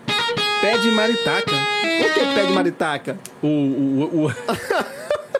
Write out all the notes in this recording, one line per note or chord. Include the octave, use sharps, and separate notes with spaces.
G#4
A#4
G#4
A#4
G#4
E4
D#4
C#4